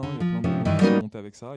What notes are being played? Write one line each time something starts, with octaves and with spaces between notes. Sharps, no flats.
D3
F3
C3 F3 B3 C#4
G2 D#3 E3 E4
G3 A#3 B3 C#4 D#4 F#4